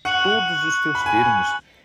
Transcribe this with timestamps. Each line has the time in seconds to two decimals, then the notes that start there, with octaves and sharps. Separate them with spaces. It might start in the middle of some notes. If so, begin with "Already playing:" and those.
0.05 F#5 C#6 F#6 C#7 F#7
0.95 B5
1.06 G#5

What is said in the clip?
todos os teus termos,